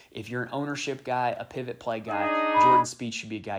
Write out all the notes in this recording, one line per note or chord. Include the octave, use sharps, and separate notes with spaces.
D4 D#4 G#4
B5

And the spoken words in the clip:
If you're an ownership guy, a pivot play guy, Jordan Spieth should be a guy